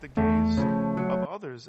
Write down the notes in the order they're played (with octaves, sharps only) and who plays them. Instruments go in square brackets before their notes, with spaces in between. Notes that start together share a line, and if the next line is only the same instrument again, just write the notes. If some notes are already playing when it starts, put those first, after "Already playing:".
[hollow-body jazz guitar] E2 [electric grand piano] A3
[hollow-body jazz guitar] C#3 F3
F#3